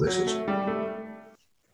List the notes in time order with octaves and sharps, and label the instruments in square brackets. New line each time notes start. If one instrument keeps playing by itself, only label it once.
[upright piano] F#3
A3
G3
A3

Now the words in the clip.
this is.